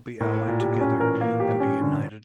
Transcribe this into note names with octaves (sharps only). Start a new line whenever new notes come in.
A2 A#4
A#3
A#2
G4
A#2
C#4
E3 A#4
A#3
G4
C#4
D3